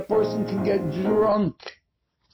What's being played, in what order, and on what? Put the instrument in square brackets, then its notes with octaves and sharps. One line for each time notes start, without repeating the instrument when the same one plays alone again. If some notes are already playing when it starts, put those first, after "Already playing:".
[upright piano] A#1 A#2 F3 G#3 D#4
A#1 G#2 G3 C4
C2 A#2 G#3 D#4 A#4